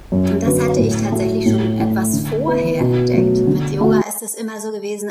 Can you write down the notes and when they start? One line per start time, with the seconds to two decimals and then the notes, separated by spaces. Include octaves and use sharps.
0.12 F#2
0.46 D3 B3 F#4
0.78 A2
1.12 A3 F#4
1.46 A2
1.79 A3 E4
2.13 D3
2.47 B3 E4
2.80 B2
3.14 F#3 A3
3.47 D3
3.81 A3 F#4